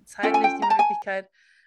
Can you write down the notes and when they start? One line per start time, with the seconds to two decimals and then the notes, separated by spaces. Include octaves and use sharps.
0.23 C#4 F4 A4 G5
0.34 G#5
0.44 G5
0.62 A#5
0.70 A5
0.79 G#5